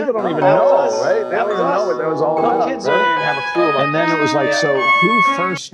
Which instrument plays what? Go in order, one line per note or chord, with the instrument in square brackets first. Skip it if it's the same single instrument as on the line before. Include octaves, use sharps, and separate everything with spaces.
[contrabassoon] B2
[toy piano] C#5 G5 A#5
A5
[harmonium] F#4 [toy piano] D#6
[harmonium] E3
[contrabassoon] E2 [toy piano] A#4 G5
[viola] B4
G#5
D#5
D#4
D5
C#6
C#4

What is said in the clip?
people don't No, even know, us. right? They That don't even know what that was all No, about. kids right? don't even have a clue about. And then it was stuff. like, Yeah, so no. who first?